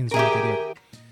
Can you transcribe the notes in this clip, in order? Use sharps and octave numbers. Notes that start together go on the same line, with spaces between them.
G4 G#4 A#4 E5